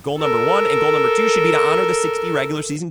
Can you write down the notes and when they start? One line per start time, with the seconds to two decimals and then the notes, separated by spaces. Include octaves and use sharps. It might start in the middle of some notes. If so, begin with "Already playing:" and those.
0.18 A4 A#4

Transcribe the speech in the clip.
Goal number one and goal number two should be to honor the 60 regular season